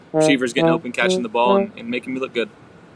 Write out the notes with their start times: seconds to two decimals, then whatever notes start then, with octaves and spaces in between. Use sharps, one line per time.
0.15 D#3
0.58 E3
1.03 F#3
1.46 G3